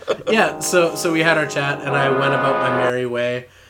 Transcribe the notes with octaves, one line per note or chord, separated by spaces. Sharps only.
F#2 D#3 G#3
F2 C#3 G#3 B3 F4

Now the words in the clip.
yeah. So so we had our chat, and I went about my merry way,